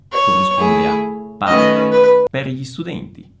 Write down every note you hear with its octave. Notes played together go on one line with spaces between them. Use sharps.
C#5
A3 E4 G#4
D#3 A3 C#4 F#4 B4 D#5
B4